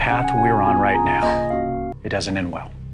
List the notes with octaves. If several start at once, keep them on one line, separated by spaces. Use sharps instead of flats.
C#4 G#4 F#5
G#5
C#4 F#4 G#5
B3 F4 G#4 G#5
C#4 F4 G#4 A#5
G#5
A#3 F4 G#4 D#5
A#3 C#4 F#4 F5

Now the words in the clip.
path we're on right now, it doesn't end well.